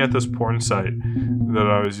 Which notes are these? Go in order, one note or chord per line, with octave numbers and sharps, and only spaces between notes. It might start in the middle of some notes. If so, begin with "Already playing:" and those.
Already playing: B3
A#2
A#2
A#2
A#2
A#2
A#2
C4
A#2
B3
A2 A#3
A2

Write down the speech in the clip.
at this porn site that I was